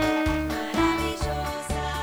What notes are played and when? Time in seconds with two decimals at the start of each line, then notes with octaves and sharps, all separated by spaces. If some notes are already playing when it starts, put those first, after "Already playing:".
Already playing: D#4
0.75 E4